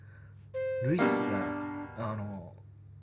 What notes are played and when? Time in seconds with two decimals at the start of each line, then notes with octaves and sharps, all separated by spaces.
0.54 C5
0.99 B2 G3 A#3 D4